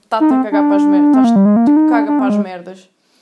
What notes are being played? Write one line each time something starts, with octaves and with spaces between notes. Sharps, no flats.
D#4
C4
D4
C4
A#3
G3
G#3
A#3
D4
D#4
D4
D4
C4
G#3